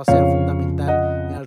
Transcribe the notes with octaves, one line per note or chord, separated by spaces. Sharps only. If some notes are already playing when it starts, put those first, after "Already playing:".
F2 C#3 F3 C#5 F5
D#5 F#5